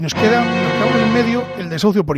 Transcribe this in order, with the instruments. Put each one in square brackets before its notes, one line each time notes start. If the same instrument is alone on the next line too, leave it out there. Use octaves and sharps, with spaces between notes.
[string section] G1 F3 A#3 F#4 C5